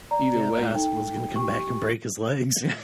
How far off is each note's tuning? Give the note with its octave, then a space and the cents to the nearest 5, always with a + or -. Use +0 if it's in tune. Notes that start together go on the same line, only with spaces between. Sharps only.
D5 +0 A#5 +0
D#4 +0 A4 +0 G5 +0
G4 -25 G5 +35 C#6 -10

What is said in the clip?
either Yeah, way, the hospital's going to come back and break his legs